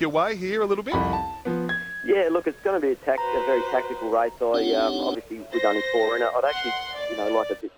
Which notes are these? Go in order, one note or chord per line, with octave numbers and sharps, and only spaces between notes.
C2 F2 B5
A5
F3 B3
G#6
F#4 B4 C5 A#5
C4 D4 D#4 G4 C#5 F#5
C5 A#6
F#5 C6
D5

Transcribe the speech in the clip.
your way here a little bit. Yeah, look, it's going to be a, tac- a very tactical race. I um, obviously with only four in it, I'd actually, you know, like a bit